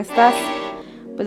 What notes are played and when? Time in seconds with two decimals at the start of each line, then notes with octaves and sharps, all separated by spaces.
0.10 D4 E4 G4 A#4 C#5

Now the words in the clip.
estás? Pues